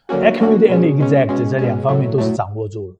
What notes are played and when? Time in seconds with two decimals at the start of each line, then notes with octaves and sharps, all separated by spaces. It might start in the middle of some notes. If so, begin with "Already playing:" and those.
0.09 D3 F#3 A#3 C#4 F#4
0.40 D3 F#3 A#3 C#4 F#4
0.69 B2 G#3 C#4
0.99 B2 G#3 C#4
1.29 B2 G#3 C#4
1.59 B2 G#3 C#4
1.89 A2 F#3 A3
2.18 A2 F#3 A3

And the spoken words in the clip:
accurate and exact 这两方面都是掌握住了。